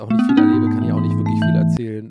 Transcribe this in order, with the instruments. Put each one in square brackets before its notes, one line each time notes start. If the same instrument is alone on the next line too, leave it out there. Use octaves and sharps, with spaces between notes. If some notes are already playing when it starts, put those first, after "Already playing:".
[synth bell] A3
B3
C#4
[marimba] G#2 [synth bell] B3 D#4
[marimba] G#2
A3
E3
G#2
G#2
A3
E3